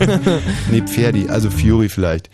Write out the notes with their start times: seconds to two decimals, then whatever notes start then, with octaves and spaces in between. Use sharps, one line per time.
0.01 C3
0.17 C#4
0.38 E1
0.53 G1
0.67 G3
0.80 D4
1.00 C#3
1.14 C#4
1.29 D4
1.41 G1
1.54 D#2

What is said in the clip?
nee, Pferdi, also Fury vielleicht.